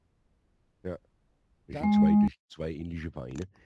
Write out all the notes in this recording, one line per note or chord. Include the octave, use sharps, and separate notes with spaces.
G#3